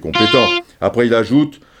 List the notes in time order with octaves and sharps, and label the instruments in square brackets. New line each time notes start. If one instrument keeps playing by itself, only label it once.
[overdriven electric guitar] F4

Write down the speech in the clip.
compétent. Après, il ajoute